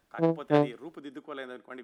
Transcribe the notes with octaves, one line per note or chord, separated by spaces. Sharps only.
E3
D3